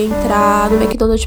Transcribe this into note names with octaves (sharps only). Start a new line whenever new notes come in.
G3 D4
D4
A3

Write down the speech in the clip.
entrar no McDonald's